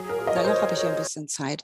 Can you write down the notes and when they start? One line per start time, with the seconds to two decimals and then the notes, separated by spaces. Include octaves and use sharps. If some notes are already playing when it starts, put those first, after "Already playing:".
Already playing: F#3 G#4
0.09 A#4
0.18 A#2
0.27 D#5
0.36 C#5
0.44 A#2 C5